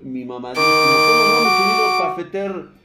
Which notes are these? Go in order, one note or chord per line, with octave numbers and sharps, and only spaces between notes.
D#3 D6
F#4